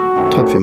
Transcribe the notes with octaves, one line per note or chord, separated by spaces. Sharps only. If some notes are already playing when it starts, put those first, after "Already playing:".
Already playing: F#4 A4
F#2 D#3 A3 C4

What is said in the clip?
Tröpfchen